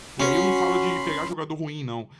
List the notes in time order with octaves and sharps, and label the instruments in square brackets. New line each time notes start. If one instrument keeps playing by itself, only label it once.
[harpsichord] C#4 [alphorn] F#4 [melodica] B5 C6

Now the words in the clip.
E aí eu não falo de pegar jogador ruim, não.